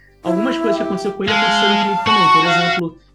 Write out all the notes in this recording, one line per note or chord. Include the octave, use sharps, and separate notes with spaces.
E4
G4
G#3 F5 A5
F#4 F#5 C#6
F5